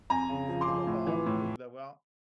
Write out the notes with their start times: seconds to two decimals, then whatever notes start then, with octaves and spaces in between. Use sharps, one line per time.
0.10 F2 G#5 A#5
0.29 C#3
0.49 F3
0.61 C6 D6
0.68 F3
0.87 A2
1.07 E3
1.26 A2